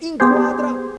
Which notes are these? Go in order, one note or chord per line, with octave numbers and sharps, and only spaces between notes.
B3 G4 G#4 C5